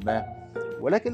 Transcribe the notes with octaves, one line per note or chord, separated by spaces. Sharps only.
F#5
A#4